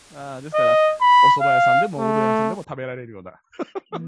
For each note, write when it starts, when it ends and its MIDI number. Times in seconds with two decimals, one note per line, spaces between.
0.54 0.94 75
1.01 1.36 83
1.41 1.84 77
1.99 2.52 57